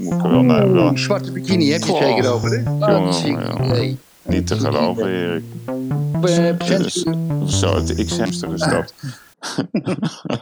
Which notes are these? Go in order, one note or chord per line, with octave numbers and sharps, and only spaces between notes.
F3
C3
C3
C3
A2
A2
A#2
D3
E3
A#2
C3
A#2
C3
F2
A2
A#2
C3
D3
E3
F3
F3
E3
D3
G2
E2
F2
E2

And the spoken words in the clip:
Moet ik wel naar. Oeh, Wel, een zwarte bikini heb je Goh. zeker over, hè? Jongen, jongen. idee. niet te geloven. Erik. Eh, Dus- censuur. Of zo, het X-hamster gestapt.